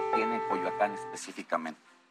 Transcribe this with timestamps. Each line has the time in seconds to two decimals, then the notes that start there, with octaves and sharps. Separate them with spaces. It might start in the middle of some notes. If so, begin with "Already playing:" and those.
Already playing: G4 A4
0.13 A4
0.50 A4